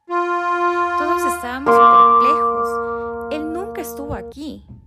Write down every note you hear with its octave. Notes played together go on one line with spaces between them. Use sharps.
F4
A#3 C6 D6